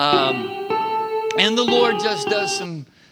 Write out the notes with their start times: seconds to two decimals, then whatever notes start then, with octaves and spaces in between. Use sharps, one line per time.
0.13 F#4
0.18 G4
0.70 A4
1.68 G4
1.76 G#4
2.27 G4